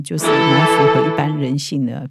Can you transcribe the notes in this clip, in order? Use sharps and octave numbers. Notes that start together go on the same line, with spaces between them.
E3 A4